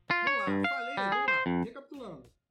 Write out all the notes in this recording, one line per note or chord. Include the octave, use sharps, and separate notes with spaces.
F4
C#5
G2
F5
G3
G#4
C5
F2